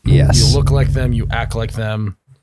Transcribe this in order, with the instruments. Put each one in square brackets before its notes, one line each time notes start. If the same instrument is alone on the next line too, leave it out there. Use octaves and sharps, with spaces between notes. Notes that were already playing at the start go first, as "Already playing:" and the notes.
[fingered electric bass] G1 D2 A2 C#3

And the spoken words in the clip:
Yes. You look like them, you act like them.